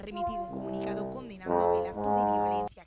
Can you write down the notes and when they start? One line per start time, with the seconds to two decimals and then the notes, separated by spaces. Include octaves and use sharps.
0.13 F4
0.49 C2
1.45 F2
1.95 G#2